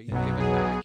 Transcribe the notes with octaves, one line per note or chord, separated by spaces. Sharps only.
B1 B2 F#3
B1 B2 F#3 G#4